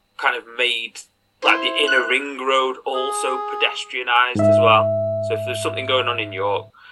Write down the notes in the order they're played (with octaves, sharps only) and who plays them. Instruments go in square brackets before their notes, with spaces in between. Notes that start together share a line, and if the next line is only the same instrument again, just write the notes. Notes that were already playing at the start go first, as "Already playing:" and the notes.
[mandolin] E4 C5
[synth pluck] F#6
[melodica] G#4
[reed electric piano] G#2 E5